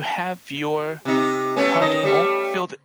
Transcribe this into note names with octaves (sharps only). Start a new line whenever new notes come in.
C3 D#4
A3 B3 C#4
D#3 D#4 D#5
G3 A3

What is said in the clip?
have your heart filled